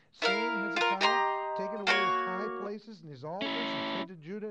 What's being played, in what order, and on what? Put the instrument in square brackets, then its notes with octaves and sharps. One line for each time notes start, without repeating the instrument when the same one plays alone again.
[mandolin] E4 A#4 F5
F4 A#4
G4 D#5 A#5 C6
A#3 F#4 B4 C#5
[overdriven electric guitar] C#4 E4